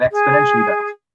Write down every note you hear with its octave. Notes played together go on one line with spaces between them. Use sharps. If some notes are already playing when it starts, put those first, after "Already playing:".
G#4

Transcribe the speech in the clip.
exponentially better.